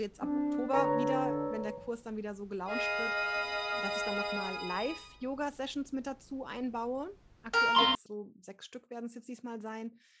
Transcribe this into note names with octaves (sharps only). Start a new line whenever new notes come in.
C4 D4
D3 A4 B4 C#5 A#5
G#4 D#5 F5 B5 D#6
A#4
C4 F5 C6